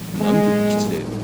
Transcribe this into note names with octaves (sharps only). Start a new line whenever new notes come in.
G#3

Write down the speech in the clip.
南極基地で。ハ